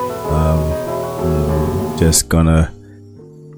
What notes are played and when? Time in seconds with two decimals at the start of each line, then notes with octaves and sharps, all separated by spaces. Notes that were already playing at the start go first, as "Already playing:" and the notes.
Already playing: E1 B3 B4
0.09 A3 A4
0.24 E1 G#3 G#4
0.40 D#4
0.55 E1 C#4
0.71 D#4
0.87 E1 E4
1.03 F#3 F#4
1.17 E1 A3 A4
1.49 D#2
1.80 D#2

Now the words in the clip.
Um, just gonna